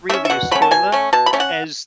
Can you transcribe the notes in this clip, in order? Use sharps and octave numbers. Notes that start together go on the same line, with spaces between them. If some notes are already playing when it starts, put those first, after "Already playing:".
A3 C#4 E5
E5
B2 F#5
A3 C#4 B5
A5
B2 G#5
A3 C#4
B2 A5
B5
A3 C#4
F#5